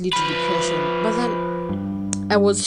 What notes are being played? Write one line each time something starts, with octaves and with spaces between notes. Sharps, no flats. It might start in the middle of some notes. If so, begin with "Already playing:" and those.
F3 B4
G2